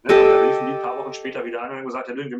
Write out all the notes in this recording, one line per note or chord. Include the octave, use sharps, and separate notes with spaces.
G4 A4 D#5 A5